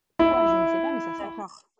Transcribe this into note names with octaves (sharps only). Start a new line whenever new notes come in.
E4